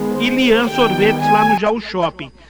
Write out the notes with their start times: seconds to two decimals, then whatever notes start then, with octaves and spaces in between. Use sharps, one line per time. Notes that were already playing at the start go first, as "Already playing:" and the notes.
Already playing: D#3 G#3 B3
0.14 C5
0.67 D#3 G3 B3 G5
1.21 G#5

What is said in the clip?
e Lian Sorvetes, lá no Jaú Shopping.